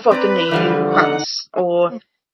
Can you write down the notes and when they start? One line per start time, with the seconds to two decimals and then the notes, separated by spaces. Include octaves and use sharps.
0.11 C4 B4 D5 A#5
0.51 D3 E3 F3 G3
0.93 D#4 F#5